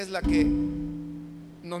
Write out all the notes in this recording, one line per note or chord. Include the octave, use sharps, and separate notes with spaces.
E3 D4